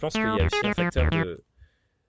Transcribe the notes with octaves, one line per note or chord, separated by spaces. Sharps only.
A3
E2
G#4
G#3
F3
D#2
E3